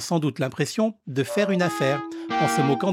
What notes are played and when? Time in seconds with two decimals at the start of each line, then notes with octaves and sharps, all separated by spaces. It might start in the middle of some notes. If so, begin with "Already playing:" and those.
1.28 B2 D5
1.61 E4 G#4
2.30 A#3 G4 G5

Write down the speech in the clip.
sans doute l'impression de faire une affaire, en se moquant